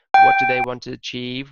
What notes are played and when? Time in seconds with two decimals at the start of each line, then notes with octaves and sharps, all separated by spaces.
0.14 G5